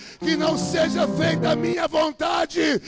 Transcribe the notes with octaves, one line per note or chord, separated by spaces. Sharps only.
F3 F#3
D3
F2
G#3 C4
G3
E3
A#2
D#3 A#3